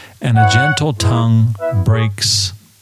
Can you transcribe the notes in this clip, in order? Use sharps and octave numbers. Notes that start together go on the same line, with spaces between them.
B3 E4 C#5 F#5
G#3 B3 E4
B3 E4 B4 E5
G#4 C#5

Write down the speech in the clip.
and a gentle tongue breaks